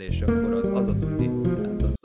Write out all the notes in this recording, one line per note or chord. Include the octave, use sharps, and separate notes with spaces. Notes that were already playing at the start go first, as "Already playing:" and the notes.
E1
A#3
G3
G#1
D#3
B2
F3
G#3
C2